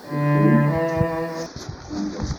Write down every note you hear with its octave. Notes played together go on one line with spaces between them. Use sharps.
D3
E3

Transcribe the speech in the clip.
16.